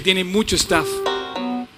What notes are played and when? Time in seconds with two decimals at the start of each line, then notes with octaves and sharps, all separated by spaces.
0.67 G4
1.06 C4 F#4 A#4
1.36 F#3 B3